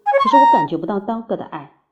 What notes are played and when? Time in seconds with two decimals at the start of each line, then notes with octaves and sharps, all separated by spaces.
0.06 G#5
0.12 C#5
0.19 C#6
0.25 C6
0.31 A#5